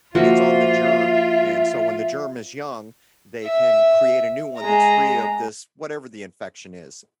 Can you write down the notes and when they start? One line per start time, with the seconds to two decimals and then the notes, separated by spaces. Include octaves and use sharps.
0.15 F3 A#3 F4 F#4 E5
3.44 E5
4.59 G#3 A#5